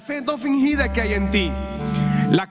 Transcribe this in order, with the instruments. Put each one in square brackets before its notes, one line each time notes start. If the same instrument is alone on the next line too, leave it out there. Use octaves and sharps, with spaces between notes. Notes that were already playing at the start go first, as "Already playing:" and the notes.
[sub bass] C#2 [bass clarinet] G3
[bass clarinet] D3
[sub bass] D#3